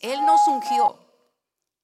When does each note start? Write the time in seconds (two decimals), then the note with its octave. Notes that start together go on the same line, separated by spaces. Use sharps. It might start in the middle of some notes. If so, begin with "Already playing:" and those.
0.04 B3 F4 F5 G#5
0.09 G#4
0.66 B3 F4 G#4 F5 G#5